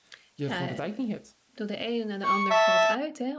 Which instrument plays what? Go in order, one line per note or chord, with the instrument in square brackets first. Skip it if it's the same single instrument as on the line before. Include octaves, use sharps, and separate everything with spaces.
[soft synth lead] C#6
[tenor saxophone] E5 [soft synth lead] A5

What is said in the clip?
je Ja, gewoon de tijd niet hebt. Door de ene naar de ander valt uit, hè?